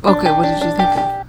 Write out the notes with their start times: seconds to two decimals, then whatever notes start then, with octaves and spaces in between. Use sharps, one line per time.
0.08 D4
0.26 G4
0.43 D4
0.61 D4
0.79 G4
0.97 G4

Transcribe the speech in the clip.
okay, what did you think of?